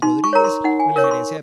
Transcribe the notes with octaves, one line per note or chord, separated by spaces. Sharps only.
D#4 C6
C#6
A#4 C#5 A#5
C6
D#4 F#5
G#5
A#4 C#5
C#6
C6